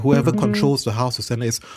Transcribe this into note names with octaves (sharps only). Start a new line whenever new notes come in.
A#3
B2
G#3
G#3